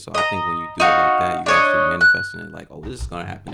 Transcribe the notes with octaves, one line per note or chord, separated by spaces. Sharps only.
D#5 A#5
D#4 F#4 F5
D4 C#5 D#5
F#6